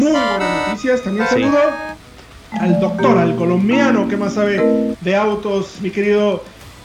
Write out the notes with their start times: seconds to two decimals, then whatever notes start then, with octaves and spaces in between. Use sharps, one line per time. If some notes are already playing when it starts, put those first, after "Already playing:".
0.14 D5 F5 B5 C6
0.39 D4 D#4 F#5 B5 E6
0.78 D#6
1.19 B4 C5 F5 F#5 A5
1.42 D#4 G#5
2.52 F3 G#3 A3
2.69 D5
2.99 B2 A#3 G4
3.71 A#3 C#4 E4
4.57 A3 C4 E4 A#4 B4 D#5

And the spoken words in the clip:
Muy buenas noticias. También saludo al doctor, al colombiano que más sabe de autos, mi querido